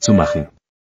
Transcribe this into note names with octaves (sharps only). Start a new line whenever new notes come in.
D5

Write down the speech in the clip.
zu machen.